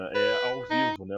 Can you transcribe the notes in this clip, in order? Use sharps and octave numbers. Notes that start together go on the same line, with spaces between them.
B4
D#4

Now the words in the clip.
é, ao vivo, né?